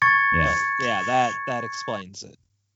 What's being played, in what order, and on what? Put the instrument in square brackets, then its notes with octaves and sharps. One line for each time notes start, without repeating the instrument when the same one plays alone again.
[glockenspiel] C#6 G#6 A6 C#7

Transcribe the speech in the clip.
yeah But yeah, that that explains it.